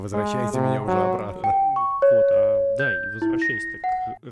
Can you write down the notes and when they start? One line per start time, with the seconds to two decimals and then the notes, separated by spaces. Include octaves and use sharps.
0.13 G#3
0.54 C3
0.88 F#3
1.44 G5
1.76 C#6
2.02 C#5
2.80 G6
3.22 E4
3.42 A#6
3.84 F#5